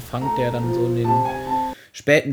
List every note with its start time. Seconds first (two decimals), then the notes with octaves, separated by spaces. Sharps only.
0.21 A3 A#5
0.63 F3
1.04 C3 A5
1.25 G#5
1.46 C4 A5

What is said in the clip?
Funk, der dann so in den späten